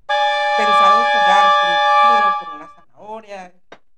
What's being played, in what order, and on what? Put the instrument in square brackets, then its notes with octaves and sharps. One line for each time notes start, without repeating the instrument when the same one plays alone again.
[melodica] D5 G#5 D6